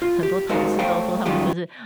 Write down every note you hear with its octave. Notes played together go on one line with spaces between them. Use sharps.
F4
G4
G#3 D#4 F#4 A#4 C5 F5
A3 C5 C#5 F5 G5
F#2 D#3 G3 G#3 F4 G4